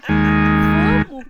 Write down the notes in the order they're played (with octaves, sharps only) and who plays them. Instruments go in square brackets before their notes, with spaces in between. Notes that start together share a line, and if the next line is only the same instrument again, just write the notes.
[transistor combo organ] D#2 G#3